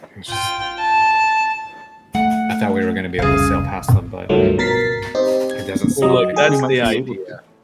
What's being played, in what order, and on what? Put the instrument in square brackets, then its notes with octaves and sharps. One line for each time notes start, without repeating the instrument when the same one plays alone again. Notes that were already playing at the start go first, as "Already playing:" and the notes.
[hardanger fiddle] F4 G5
A5
[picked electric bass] A3 [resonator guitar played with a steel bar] F#5
[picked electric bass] F1 C2 C#3 [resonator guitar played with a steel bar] G#4 F5
[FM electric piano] C#2 G2 D#3 F3 F#3 A3
B2 A#4 A6 B6 C7
C4 D#4 G4
G#6
F#3 D#5
G#4 G5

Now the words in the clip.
It's just, I thought we were going to be able to sail past them, but it doesn't well, sound look, like. that's the idea.